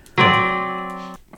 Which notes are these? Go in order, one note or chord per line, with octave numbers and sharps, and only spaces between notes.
F#3 C4 D5